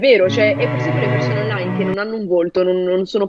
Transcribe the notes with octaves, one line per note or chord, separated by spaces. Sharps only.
A2 C#3
B2 D3
D3 F#3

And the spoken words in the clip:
vero, cioè, e forse quelle persone online che non hanno un volto, non, non sono